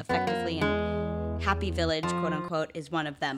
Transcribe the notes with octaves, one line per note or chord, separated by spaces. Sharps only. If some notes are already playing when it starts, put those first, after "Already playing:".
F2 B3
F#2
A#3
F2
E2 G#3
F2 F3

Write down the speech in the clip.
effectively, and Happy Village, quote unquote, is one of them.